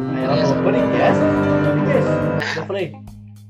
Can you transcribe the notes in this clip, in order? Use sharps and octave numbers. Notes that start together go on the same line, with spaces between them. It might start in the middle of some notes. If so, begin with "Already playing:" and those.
Already playing: C3
D#3
F2
D5
F2 D#5
F1
C3
D#5
G#1 D5
D3 C5
D5
G2
D3 D#5
G2
D5
D3
D#3 D5
G2
C5
G1
D#3 D#5
D#3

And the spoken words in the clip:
Aí ela beleza. falou, podcast? O que, que é isso? Eu falei,